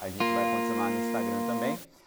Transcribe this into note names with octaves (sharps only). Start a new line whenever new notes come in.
A#3 F4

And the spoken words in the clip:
A gente vai continuar no Instagram também.